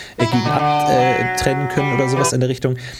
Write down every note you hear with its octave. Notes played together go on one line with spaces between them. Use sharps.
E4
F#3
D3
D3
F#3
G3
E3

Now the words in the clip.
äh, gegen abtrennen können oder sowas in der Richtung.